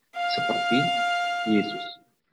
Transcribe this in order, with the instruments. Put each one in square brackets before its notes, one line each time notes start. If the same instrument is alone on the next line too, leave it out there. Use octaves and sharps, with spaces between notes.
[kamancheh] F5 F6